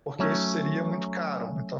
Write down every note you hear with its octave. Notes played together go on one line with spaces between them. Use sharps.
F#3 A3 C#4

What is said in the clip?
porque isso seria muito caro, então